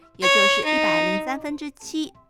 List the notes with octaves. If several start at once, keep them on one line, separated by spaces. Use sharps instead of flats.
C#5
D#4